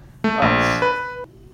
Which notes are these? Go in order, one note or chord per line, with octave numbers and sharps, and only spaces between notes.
A3
A#1
B4